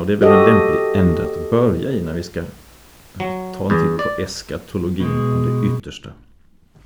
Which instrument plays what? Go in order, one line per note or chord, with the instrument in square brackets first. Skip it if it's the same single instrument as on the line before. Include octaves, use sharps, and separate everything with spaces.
[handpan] F#4 G4 A4 D#5
[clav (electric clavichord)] F#3
E2
D5
[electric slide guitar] B2 G#3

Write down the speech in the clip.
Och det är väl en lämplig ände att börja i när vi ska ta en titt på eskatologin om det yttersta.